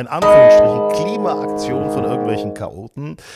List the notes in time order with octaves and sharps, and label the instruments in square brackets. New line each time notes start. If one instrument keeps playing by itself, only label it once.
[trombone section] G#2 D#3 [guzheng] G#3 [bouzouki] D#5 [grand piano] A5 B5